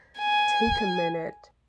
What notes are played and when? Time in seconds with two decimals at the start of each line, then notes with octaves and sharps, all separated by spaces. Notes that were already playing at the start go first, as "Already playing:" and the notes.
0.18 G#5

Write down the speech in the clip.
take a minute